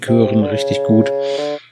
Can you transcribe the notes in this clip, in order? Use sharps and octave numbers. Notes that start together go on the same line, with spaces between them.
C3
D3
C#3
D3